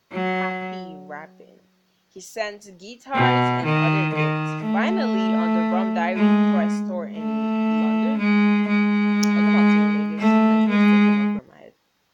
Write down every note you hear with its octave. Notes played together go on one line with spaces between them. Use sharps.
F#3
B2
D#3
D#3
A3
G#3
A3
G#3
G#3
A3
G#3